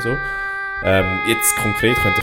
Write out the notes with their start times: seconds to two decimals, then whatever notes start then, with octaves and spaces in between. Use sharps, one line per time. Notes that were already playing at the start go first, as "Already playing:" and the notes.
Already playing: G4
0.83 G#4
0.91 A4
0.99 G#4
1.79 A4
1.88 G#4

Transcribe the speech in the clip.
so. Ähm, jetzt konkret könnte